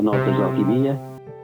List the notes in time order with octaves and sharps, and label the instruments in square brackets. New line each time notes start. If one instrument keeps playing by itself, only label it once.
[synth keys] C3